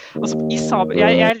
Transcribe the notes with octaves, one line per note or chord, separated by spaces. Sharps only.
D#2
F2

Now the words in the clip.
altså, i sabel, jeg, jeg